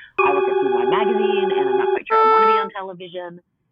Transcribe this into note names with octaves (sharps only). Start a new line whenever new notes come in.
F#4 G4 G#5
A4